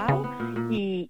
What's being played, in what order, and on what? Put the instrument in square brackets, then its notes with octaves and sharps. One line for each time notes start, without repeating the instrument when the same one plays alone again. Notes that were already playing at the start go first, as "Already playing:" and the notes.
Already playing: [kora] C4 E4
[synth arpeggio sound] C#3 [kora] B3
[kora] B3
A#2
A#2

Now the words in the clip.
alt i,